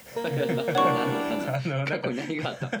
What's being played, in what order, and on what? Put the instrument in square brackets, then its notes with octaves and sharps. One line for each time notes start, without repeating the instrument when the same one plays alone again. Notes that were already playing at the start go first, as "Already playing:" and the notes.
[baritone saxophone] A#3 [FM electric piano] A#4
[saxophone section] E3 G3 D4 [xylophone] C#5 C#6 [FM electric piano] F#5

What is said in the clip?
いや ななんなん なんな過去に何があっ